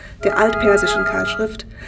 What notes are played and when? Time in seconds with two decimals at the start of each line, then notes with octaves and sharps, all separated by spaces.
0.21 G#4 E5 F6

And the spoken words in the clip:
der altpersischen Keilschrift,